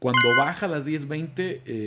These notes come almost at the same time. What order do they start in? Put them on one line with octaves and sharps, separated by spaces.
C6 F#6 C7